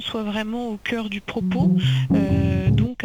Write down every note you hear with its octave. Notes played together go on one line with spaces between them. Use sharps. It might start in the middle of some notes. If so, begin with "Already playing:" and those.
F#3
E3 F#3
C3
G1 F3 G#3 C#4
F1 G#2 E3 C#4
C#2 A2 C#3 G#3